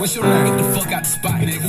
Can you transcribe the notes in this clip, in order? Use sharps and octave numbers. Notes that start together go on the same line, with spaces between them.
C3 G3 B3